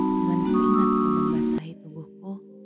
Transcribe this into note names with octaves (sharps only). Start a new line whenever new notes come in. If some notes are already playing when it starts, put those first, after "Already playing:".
Already playing: G3 C4 D#4 F#4 A5 B5
G3 A#3 D4 F#4
C#6 D#6
C#6 D#6
D6 E6
A#3 D#4 F#4